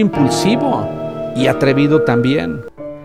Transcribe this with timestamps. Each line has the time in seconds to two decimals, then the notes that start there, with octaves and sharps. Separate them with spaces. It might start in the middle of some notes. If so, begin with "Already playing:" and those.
0.13 A#2 D3 D#3 A#3 C4 E5
1.37 G3 D#4 A#4 C#5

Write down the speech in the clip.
impulsivo y atrevido también.